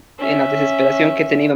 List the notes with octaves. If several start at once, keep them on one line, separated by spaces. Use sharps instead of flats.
C#4 E5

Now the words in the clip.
en la desesperación que he tenido